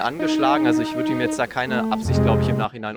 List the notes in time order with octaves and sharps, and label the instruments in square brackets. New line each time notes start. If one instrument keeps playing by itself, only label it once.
[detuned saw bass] D#4
[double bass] A3
[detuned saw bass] F2 [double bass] C3 G#3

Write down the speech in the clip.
angeschlagen. Also ich würde ihm jetzt da keine Absicht, glaube ich, im Nachhinein